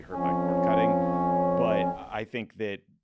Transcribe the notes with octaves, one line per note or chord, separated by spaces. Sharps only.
F2 C#4